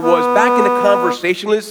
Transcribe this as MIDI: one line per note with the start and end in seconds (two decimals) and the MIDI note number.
0.02 1.11 59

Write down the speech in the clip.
was back in the conversationalist